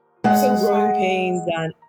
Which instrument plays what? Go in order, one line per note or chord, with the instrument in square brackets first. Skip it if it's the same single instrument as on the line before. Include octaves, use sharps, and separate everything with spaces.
[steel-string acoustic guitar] G#3 F#5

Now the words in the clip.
I say, So growing sorry. pains and